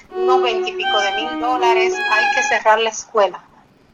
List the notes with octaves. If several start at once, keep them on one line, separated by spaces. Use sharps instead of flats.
F#4
G5
D#4
F#4
G#5